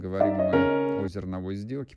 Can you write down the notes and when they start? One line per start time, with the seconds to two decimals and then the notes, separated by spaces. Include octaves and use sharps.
0.20 D#4 D5 E5
0.38 C#5 D#5
0.53 C#3 C#4 A#4